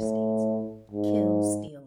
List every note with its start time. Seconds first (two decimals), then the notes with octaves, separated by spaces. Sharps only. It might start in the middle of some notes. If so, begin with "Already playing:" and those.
Already playing: A2
0.91 G#2